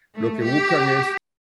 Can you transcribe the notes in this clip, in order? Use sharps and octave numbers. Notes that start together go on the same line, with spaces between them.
A3
G4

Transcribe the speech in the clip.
lo que buscan es